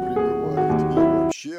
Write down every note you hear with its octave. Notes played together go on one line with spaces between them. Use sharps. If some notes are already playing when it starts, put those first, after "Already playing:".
Already playing: D#2 F#3 F#4 F#5
D#2 G#4
D#3
F#4
D#2
F#3 E4